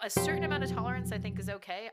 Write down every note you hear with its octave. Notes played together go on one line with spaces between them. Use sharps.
B1 F2 G4 C5